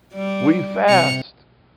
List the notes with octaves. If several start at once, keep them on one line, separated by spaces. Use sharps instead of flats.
G3 D5
C3 C#7 F7